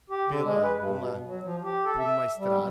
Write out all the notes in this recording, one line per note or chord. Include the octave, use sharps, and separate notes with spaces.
G4
D3
G#3
B4
G2
B2
F#3
F3
G4
A4
E5
G3